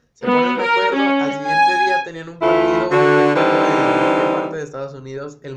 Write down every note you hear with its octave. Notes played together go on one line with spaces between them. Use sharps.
B3
A#4
C#4
G#5
D2 E3 A3 E4 F4
D3 F#4
D3 E3 G3 C4 D#4 C5